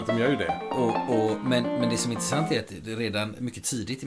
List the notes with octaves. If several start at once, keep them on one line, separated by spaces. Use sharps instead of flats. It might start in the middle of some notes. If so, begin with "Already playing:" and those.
Already playing: A3
F#3 E5
C4 F5
F3
G5
A3
A#5
F3
G#5
C4 A5
D#4
G#3
F3
D4
F3
A#3
F3
G#3 F#5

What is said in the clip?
att de gör ju det. Och, och, men, men det som är intressant är att det redan mycket tidigt i